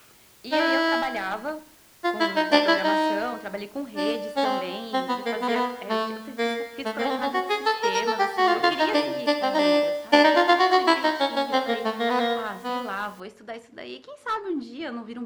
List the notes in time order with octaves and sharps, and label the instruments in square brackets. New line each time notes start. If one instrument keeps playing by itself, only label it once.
[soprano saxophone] D#4
E4
F4
E4
D#4
D4
E4
D#4
D4
C#4
C4
C4
B3
A#3
B3
A#3
B3
A3
A#3
A3
A#3
C#4
C4
C#4
F#4
G#4
A4
A#4
A#4
A4
G4
F#4
F4
F4
D#4
D4
D4
C4
D#4
D4
D4
D#4
F4
F4
F#4
F#4
E4
D#4
C#4
C#4
C4
A#3
A3
A#3
B3
A#3
B3